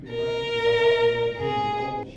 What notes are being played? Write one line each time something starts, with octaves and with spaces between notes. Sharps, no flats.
A#4
G#4